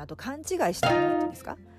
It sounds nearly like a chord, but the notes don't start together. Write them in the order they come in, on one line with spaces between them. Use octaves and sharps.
F5 D#4 F4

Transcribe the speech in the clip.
あと勘違いしたくないっていうんですか？